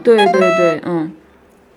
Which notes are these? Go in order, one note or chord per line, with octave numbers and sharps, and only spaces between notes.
G#5
F5
C5
E5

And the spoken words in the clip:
对对对，嗯。